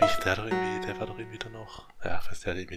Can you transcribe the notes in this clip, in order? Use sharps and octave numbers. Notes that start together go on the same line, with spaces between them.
E5
F#3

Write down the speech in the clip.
Wie, der, doch irgendwie, der war doch irgendwie dann auch, ja, weiß der hat irgendwie